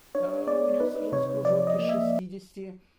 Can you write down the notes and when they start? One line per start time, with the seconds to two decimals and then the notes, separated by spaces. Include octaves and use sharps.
0.15 D4 C#5
0.47 B3 D5
0.80 D#4 B4
1.12 C3 C#5
1.45 F3 D5
1.67 D#5
1.79 A#3
1.89 E5